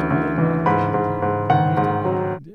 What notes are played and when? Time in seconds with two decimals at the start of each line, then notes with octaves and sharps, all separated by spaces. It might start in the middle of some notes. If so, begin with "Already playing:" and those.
Already playing: D2 C#3 E3
0.10 D2
0.38 E3
0.66 G#2 B5
0.94 G#2
1.22 G#2
1.50 D#3 F#5
1.77 G#2
2.05 F#3